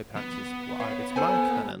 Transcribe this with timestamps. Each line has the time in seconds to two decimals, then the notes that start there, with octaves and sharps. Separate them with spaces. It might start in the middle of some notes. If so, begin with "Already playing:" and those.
0.16 B3
0.80 C#5 F5
1.16 A4 C5 G#5